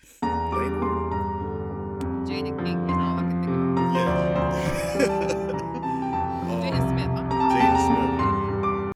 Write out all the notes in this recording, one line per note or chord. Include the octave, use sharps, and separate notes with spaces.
E2 A#5
G3 D6
E2 C6
G2 A#5
D3
G3
F2
D3
F3
F2 C6
F3
C3
F3 A#5
C5
D2 D5
D2 C5
E3 D5
G3
A5
E3
E3 A#5
C3 A5
G5
F2 A5
F3
C2
C2
C3 A#5
A5
G5
E2 A5
A#5
E2
G2 C6
G2
D6